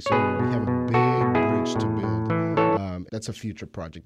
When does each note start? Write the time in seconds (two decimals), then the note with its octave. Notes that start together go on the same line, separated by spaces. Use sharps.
0.06 C#5
0.12 B2 G#4 B4
0.39 B2
0.67 B2
0.94 B2 F#4 A4
1.21 B2
1.35 E4 G#4
1.49 B2
1.76 A2
2.03 A2
2.30 E3
2.57 E3 A4 C#5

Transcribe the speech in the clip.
So anyway, we have a big bridge to build. Um, that's a future project.